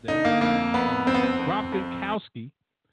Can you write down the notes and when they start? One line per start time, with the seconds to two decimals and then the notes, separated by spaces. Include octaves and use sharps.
0.08 D3 D#4
0.25 A#3
0.41 F2 A#3
0.74 F2 B3
1.07 F2 C4
1.14 B3
1.23 C4
1.39 F2
1.72 F2